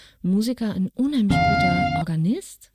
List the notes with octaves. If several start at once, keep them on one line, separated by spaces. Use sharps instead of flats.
G1 E2 C#3 F5